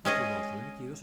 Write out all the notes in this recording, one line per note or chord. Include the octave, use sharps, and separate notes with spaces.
G#3 C#4 G#4 D#5